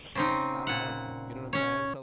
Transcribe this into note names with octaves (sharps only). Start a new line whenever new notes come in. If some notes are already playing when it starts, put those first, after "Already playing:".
C#3 C4 D#4
A#2 F#5
C#4 C#5